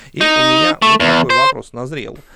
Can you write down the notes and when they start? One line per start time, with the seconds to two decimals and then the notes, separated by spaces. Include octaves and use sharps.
0.21 D#4
0.82 A3
1.00 E2
1.30 C5